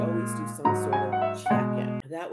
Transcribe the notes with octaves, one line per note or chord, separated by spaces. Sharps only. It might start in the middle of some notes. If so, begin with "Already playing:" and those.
Already playing: A#2 G#3
G#2 F#3 A#5
G#5
F#5
E5
F#5
B2 G#3 G#5